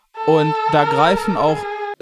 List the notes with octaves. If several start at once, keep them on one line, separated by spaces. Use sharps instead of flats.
A4
A#4
A4
G#4